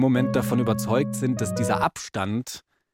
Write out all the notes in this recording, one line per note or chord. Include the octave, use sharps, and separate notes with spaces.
B2 G#3 C#5
C#5
G#2 F#3 D#5
B4